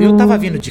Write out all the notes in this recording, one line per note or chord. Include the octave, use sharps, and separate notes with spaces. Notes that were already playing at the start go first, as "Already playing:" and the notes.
Already playing: G#3